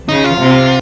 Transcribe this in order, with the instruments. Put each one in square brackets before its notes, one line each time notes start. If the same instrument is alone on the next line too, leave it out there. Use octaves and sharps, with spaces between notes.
[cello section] C#3 [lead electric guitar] D#4
[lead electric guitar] F4
[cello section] C3